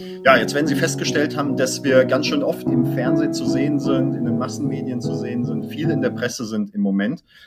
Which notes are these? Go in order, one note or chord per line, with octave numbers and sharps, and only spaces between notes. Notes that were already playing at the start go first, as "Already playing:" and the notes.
Already playing: F#3
C#2 C#3 F#3
C#2 C#3 F#3
B2 F#3 B3 D#4
B2 F#3 B3 D#4
B2 F#3 B3 D#4
B2 F#3 B3 D#4
C#2 C#3 E3 B3 E4
C#2 C#3 E3 B3 E4
C#2 C#3 E3 B3 E4
C#2 C#3 E3 B3 E4
A2 G#3 B3
A2 G#3 B3
A2 G#3 B3
A2 G#3 B3
A2 E3 B3